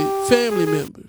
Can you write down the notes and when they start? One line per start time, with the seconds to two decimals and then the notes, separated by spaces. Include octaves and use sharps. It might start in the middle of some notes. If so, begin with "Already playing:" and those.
Already playing: G4
0.51 G#4
0.66 G#4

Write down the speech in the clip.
family members.